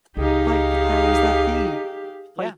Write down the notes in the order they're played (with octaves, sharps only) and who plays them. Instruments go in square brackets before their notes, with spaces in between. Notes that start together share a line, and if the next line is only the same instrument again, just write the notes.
[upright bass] C#2 [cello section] D#4 [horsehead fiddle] G4 [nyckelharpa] G#4 F5